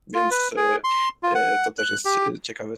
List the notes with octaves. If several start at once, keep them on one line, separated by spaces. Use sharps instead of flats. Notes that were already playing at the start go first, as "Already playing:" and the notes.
F4
B4
G#4
C6
F4
F#5
F#6
G4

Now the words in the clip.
więc to też jest ciekawy